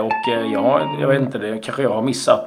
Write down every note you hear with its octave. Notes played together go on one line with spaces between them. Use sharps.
A5
A#5
C#4 C#6
D3 A#5